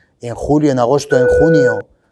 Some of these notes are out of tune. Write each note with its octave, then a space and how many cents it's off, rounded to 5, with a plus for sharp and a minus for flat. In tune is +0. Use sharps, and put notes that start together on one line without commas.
B4 -5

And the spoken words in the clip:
en julio, en agosto, en junio,